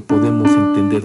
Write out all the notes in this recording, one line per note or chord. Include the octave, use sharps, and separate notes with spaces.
D4
D4